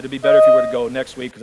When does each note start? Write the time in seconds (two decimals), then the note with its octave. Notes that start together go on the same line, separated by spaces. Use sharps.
0.23 D#5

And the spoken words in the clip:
It'd be better if you were to go next week because